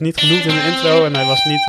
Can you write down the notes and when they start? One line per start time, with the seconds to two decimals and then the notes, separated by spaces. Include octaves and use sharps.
0.18 D4
0.50 C4
1.15 G5